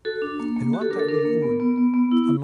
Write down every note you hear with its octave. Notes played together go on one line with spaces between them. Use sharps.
F#4 A4
D4
A#3
A#3
F#4 G4
A4
D4 A#4
A4
D4 A#4
A#3
B3
B3
B3
B3
E4